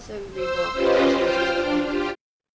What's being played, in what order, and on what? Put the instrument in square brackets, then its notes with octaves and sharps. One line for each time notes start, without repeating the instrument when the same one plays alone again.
[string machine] C5 E6
C#4 F4 G4 B4 C5 D#5
F4 C5 F5 G5
D4
F4 G4